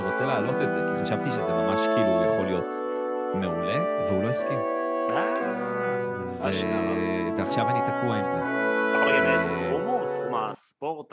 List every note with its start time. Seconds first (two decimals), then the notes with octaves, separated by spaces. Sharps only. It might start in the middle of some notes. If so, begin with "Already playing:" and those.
Already playing: A3 C#4 G4 B4
0.35 E3 G3 B3
1.37 A3 E4 A4 C#5
2.37 B3 D4 F#4 A4
3.38 A3 D4 G4 D5
4.38 B3 E4 G4 C#5
5.39 B2 G3 B3
6.39 D3 A3 E4
7.40 B2 F#3 C#4
8.40 A3 C#4 E4 B4
9.41 C#3 F#3 B3 F#4 A4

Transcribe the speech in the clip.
רוצה להעלות את זה, כי חשבתי שזה ממש כאילו יכול להיות מעולה, והוא לא הסכים. אה, אשכרה. ועכשיו אני תקוע עם זה. אתה יכול להגיד מאיזה תחום הוא? תחום הספורט,